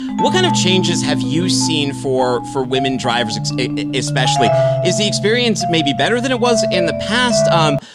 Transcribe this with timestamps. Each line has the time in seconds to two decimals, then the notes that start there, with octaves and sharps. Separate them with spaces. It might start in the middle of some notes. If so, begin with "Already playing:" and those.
Already playing: C4
0.09 G#3
0.19 A5
0.28 B2
0.47 G#3 A5
0.67 E4
0.85 C4
1.04 C4
1.24 B2
1.42 C4
1.61 E4 A5
1.80 C4
2.00 C4
2.19 D4 G#5
2.37 D4
2.56 D3
2.75 D3 F5
2.94 G#3
3.04 G#5
3.13 D4
3.32 D3
3.50 D4
3.70 D4
3.90 D3
4.08 D3
4.25 D3 G#5
4.36 F5
4.45 C3 E5
4.65 C3
4.83 A3
5.03 C3
5.22 A3
5.41 E3
5.60 C3 F5
5.79 C3 F5
5.97 C3 F5
6.16 C3 F5
6.36 A3
6.45 E5
6.55 C3
6.73 F2 D5
6.93 B3
7.12 G#3
7.30 D3 E5
7.50 D3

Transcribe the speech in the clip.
What kind of changes have you seen for, for women drivers, especially? Is the experience maybe better than it was in the past? Um,